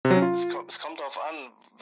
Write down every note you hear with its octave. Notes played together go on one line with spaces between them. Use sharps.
C3
F#3
C#4
F4